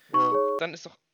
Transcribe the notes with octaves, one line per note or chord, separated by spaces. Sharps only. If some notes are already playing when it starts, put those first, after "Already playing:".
D#4 C#6
G#4 C#5